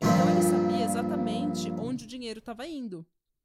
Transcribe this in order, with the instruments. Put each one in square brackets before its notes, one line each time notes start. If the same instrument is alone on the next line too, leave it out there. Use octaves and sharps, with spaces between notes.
[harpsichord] G2 A#2 F3 C4 C6